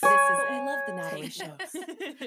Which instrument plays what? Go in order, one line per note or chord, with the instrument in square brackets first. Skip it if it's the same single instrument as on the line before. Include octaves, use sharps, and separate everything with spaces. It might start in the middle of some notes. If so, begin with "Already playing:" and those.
[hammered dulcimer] C#5 G#5